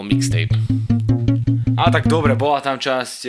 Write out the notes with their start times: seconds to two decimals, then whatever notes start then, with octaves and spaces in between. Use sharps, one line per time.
0.11 B2 C#4
0.31 A2
0.51 A2
0.69 A2 C4
0.89 A2 A#3
1.09 A#2 C4
1.28 A#2 C#4
1.47 A#2 C#4
1.67 A#2 C4
1.86 A2 B3
2.05 A2 A#3
2.25 A2 A#3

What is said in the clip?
mixtape. A tak dobre, bola tam časť...